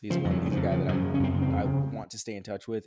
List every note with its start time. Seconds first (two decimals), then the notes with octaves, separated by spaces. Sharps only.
0.10 C#3 F3
0.25 F2
0.31 F#3
0.41 C#3
0.46 F#3
0.52 F3
0.57 F2
0.71 C#3 F3
0.88 F#2 D#3
0.93 F3
1.03 C#3
1.14 C#4
1.20 F#2 C4
1.33 C#3 A#3
1.42 C4
1.50 F2
1.65 C#3